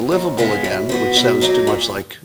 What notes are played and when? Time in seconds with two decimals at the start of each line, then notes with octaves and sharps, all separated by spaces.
0.12 D#2
0.38 C#3 G#3 B3
0.64 F#2
0.89 F3 B3 F#4
1.16 B2
1.41 F#3 A#3 D#4
1.67 A#2